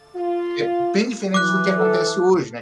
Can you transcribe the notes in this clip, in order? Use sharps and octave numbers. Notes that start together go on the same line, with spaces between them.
F4
E3 F#3 D6 F#6
A4